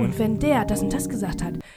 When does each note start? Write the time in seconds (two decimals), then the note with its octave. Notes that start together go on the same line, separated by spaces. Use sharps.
0.10 F#2 B2 D#3 G3 G4
0.35 C3 C#4
0.51 D#5 G#5
0.72 F#3 C#4 D4 F#4 A#4
1.25 A3
1.40 E3 B3 F#4